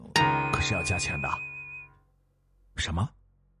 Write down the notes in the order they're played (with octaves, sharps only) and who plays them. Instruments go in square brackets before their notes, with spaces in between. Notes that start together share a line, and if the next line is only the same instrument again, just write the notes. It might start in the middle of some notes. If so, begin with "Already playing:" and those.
[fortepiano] C#2 D#3 [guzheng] A#5 [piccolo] D#7